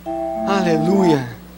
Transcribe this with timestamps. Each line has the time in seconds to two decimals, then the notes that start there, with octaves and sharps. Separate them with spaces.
0.06 E4 E5 G5
0.35 A3
0.65 A3
0.95 E4 F5 A5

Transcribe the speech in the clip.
Aleluia.